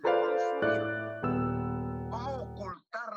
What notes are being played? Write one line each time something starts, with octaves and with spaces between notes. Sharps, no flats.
F4 A4 B4 C5 D5 F5
A2 D5 F#6
D#1 B3 E6